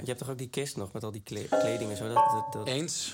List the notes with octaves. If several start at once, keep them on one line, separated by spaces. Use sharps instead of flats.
C#4 D4 B4 C5 D#5
C#5 D5 A5 C#6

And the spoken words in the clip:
Je hebt toch ook die kist nog met al die kle- kleding en zo? Dat, dat, dat- Eens.